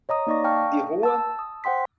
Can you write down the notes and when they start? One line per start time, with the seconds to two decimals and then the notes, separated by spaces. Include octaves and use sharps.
0.09 C#5 D#5 A#5 D#6
0.27 A#3 D#4 D5 D#5 C#6 A#6
0.44 F5 G5 A5 C#6 F6
1.03 A5 E6
1.39 D#6
1.64 C5 F#5 G5 C6 B6